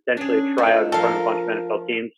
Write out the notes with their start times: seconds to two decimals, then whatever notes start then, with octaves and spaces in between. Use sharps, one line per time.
0.17 C#4 D4 G#4
0.58 D#3 A3 F4
0.92 F3 A4 A#4 F5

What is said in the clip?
essentially a tryout in front of a bunch of NFL teams.